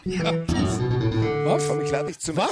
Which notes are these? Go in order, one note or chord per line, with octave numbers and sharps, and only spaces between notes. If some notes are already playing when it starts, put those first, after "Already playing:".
F#3
E3
E2
F#2
A2
B2
B2
A2
A2
D3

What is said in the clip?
Ja, das, was? Komm, ich lade dich zum Was?